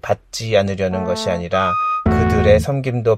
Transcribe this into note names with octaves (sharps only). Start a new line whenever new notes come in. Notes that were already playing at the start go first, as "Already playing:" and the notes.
A3
D#6
G1 E2 A3 F#4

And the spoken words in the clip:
받지 않으려는 것이 아니라 그들의 섬김도